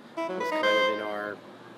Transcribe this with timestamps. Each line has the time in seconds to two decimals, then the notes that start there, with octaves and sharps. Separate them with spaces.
0.17 E4
0.29 F#3
0.40 B4
0.52 D#4
0.63 C5